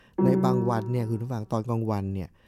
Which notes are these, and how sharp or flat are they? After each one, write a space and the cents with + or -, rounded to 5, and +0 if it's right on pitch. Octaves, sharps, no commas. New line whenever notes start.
F#3 +40